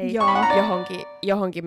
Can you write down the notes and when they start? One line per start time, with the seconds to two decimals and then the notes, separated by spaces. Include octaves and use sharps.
0.20 C#6
0.28 B5
0.35 F#5
0.43 A#5
0.50 D5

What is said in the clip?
ei Joo. johonkin, johonkin